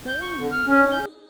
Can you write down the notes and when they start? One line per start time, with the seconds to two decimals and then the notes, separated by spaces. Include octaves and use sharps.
0.08 G6
0.22 C#6
0.39 D3
0.51 F6
0.67 C#4
0.91 G6